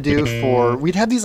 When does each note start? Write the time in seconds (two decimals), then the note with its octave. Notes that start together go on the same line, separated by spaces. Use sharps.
0.09 G2
0.17 A2
0.25 A#2